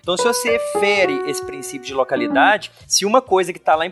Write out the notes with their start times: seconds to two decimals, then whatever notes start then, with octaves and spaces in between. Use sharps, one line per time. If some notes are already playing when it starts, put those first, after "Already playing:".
0.19 B4
0.47 D5
0.75 G#4
1.04 F#4
2.16 D4
2.30 C#4